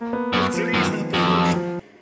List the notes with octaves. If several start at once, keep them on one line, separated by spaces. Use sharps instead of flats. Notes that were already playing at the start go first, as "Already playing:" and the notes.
Already playing: A#3
B3
F#2 B3
F3
F#2 D#3
F3
F2
F#3
F3